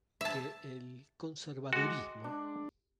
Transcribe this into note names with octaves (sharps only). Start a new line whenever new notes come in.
E5 A5
G#3 F#4 D6
D4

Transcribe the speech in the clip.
que el conservadurismo